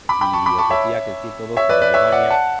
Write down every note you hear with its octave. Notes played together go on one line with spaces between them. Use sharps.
B5 D6
G5 B5
A5 C#6
B5 D6
A5 C#6
C#5 E5
C#5 E5
B4 D5
B4 D5
C#5 E5
D5 F#5
F#5 A5